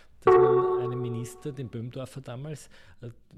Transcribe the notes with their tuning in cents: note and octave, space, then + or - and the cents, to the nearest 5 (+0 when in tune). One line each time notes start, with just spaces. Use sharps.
F#4 +0 A4 +5